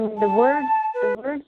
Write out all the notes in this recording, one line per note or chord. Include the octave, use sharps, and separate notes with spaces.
A5
B4